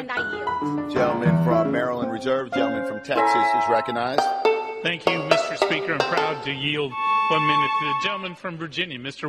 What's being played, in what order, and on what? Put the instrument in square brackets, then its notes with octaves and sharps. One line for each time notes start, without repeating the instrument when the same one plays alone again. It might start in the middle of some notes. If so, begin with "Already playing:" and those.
[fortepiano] F#6
G#4
B5
D3
D4
C#2
A#2
E2
E4
C#3
[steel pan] C4
[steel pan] C#4 F5 [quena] C5
[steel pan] E4 A4 C#5 [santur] C5 E5 A#5 [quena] G#5
[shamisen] G5
A4
C#5
E5
G3
C4
A4
[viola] A5 C#6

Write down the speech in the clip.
And I yield. Gentleman from Maryland reserved. Gentleman from Texas is recognized. Thank you, Mr. Speaker. I'm proud to yield one minute to the gentleman from Virginia, Mr.